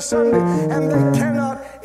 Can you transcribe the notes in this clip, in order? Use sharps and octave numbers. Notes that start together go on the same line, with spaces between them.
A#3
F3
D#3
D#3
C#3
A#2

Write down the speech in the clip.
Sunday, and they cannot